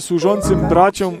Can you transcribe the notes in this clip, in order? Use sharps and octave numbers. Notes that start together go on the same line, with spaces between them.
B4
C5
D5
C2 C3 D#3 G#3 D#5
D#5
G#5
B5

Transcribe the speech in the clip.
służącym braciom